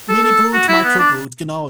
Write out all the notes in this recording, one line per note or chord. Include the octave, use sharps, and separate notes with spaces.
A4
A4
F#4
E4
B3
D4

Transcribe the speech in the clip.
Mini-Brute, Micro-Brute, genau.